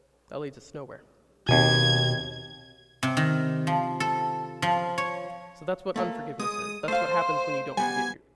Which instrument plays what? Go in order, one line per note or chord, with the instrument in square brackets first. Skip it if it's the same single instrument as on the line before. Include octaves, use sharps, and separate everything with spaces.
[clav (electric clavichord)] D#2 G#5 [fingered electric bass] B2 C4 [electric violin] G#6
[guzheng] C3
D#3
F3
A4
F3
C#5
[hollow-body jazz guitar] A3 A#3
[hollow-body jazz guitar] G#3 [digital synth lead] D#6
[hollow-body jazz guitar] A3 F5 [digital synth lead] C5
[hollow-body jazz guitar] G3 B3 [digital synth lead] G#5